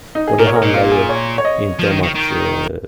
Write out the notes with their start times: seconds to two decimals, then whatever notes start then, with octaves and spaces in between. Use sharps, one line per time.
0.15 D#4
0.28 G#4
0.39 A#2 A#4
0.47 C#5
0.56 A#4
0.62 A#2 D#4
0.74 F4
0.92 G#4
1.09 C#5
1.38 C#5
1.45 D#5
1.79 F3
1.92 D#3
2.03 D#3
2.15 D#3